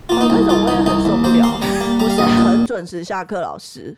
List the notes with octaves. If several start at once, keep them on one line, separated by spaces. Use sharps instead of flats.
A#3 F4
D#4
C2
C2 F4
C2 D#4
C2 D#4
D#2
A#3 C5
A#3 C6
G3 A#5
A#3
G3 A#5
F5
A#1 D#5
A#2